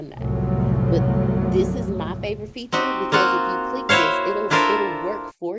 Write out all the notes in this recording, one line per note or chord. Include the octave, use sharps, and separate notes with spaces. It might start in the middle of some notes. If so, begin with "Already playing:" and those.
G1 C2 A2 F3 F#3 A3
C4 D#4 F#4 G4
A#3 C4 F4 F#4 F#5
E4 F#4 C5 C#5 F5
D4 E4 F4 A4 A#4 C5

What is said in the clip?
or not, but this is my favorite feature because if you click this, it'll it'll work for